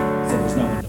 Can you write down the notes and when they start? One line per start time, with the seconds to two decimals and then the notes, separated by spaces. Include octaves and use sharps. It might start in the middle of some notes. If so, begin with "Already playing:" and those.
Already playing: G2 D3 F#3 A3
0.29 G2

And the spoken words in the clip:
So there's no one to